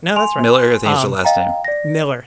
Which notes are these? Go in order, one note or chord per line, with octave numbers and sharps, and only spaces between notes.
G#5 C6 F7
D#5 F5 G5 A#5
D5 A#6